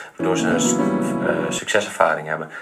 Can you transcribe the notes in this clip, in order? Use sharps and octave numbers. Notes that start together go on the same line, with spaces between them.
E3 C#4
C#3
A#3
B3 E4
A#3
F#3
G3 C#4
C#3
E4
F#3
C#4